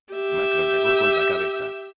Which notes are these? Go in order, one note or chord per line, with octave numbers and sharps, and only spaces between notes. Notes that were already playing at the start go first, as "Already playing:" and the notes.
G4 E5